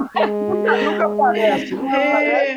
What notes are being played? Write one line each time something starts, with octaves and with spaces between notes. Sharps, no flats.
G#3